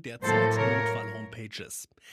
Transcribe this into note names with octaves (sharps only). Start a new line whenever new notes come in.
A2 F#3 A#3 A4 C5
A#4 C#5